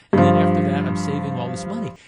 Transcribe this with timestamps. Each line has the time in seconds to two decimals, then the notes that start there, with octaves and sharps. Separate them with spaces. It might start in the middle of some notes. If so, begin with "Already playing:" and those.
0.13 G2 F3